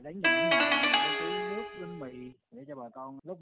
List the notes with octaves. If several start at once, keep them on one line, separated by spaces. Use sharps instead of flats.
E4
C#4
D4
C#4
D4
G#4